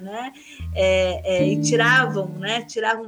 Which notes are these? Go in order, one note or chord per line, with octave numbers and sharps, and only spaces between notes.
E2
D#3 A3 D4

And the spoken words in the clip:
né? É, é, e tiravam, né? Tiravam